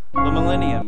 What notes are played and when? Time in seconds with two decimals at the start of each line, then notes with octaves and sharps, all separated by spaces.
0.16 A#1 G#2 F3 C#4 F5 C#6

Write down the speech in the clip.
the millennium.